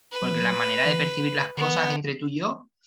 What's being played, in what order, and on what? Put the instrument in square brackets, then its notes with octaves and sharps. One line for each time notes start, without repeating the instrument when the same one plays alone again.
[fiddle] B4
[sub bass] F#3
E3
F#3
E3
[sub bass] D3 [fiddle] B3
[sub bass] E3